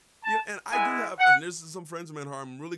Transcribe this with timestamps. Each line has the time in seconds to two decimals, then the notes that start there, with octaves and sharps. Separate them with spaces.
0.24 A5
0.71 G#3 B3 E4 G#5
1.19 F#5